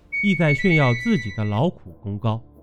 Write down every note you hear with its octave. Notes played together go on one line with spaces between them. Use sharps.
C#7
C#7
B6
C#7
B6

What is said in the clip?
意在炫耀自己的劳苦功高，